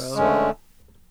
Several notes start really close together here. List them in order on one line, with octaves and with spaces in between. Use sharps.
G#3 C#4 D3 A3